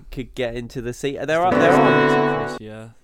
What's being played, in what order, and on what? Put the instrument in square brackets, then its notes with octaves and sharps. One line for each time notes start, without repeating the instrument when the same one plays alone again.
[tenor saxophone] D3 [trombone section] E3 F#4 [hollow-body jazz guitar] B3 C4